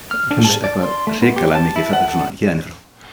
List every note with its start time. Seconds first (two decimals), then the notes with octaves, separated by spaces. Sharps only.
0.11 F6
0.31 D4
0.45 A5
0.64 D5
0.83 C6
1.07 A3
1.22 B3
1.36 G4
1.55 A5
1.76 E4
1.93 F#5
2.08 A4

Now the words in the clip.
eitthvað hrikalega mikið hérni frá.